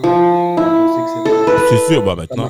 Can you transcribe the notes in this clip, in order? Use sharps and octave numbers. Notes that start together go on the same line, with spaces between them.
F3
E4
A4
B4